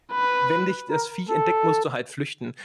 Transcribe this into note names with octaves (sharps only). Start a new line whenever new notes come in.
B4
A#4
A4